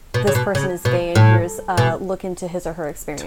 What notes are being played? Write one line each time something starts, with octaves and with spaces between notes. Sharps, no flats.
B2
C#3
B2
C#3
B2
A2
B2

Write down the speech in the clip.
this person is gay and here's a look into his or her experience.